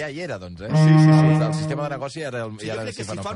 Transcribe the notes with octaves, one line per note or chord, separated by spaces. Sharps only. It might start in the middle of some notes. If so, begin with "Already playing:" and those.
D#3